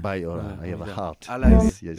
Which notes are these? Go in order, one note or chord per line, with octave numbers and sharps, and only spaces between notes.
B1 A3